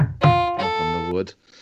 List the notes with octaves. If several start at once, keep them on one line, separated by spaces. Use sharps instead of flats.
F4
A4